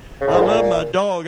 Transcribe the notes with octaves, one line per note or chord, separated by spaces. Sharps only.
C#3
A2
G#2
A#2